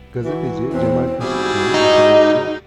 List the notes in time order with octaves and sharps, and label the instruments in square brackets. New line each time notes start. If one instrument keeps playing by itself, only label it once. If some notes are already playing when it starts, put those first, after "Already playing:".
[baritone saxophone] E3 [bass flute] F#4
[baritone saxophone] E2 [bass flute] C4
[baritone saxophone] G#2 [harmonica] G3 E4 G#4 [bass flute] F#4
[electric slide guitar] D#4